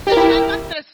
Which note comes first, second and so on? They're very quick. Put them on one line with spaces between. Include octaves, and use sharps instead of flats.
G4 A#4 E4